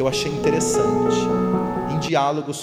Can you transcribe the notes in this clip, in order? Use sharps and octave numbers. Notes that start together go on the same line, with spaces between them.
F#3 G#4
B2
A4
F#3
G#4
B2
F#3 A4
F#3
F#3
F#3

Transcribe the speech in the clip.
eu achei interessante. Em diálogos